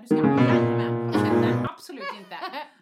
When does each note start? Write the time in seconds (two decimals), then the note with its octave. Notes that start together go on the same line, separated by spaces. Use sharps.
0.11 D#3
0.23 C#3
0.37 B2
0.50 A#2
1.14 G#2
1.30 A#2
1.46 B2